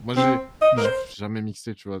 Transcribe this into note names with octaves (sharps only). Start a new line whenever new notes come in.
C4
D#5
A#4
C5